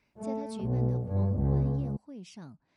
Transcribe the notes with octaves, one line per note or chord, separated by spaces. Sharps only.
A3
B1
G2
C#2